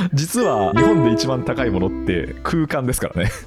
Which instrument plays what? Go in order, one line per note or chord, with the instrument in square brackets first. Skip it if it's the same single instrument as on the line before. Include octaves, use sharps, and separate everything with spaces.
[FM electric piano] G4 A6
[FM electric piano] C#2 G#4 [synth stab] E4
[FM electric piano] B1 C4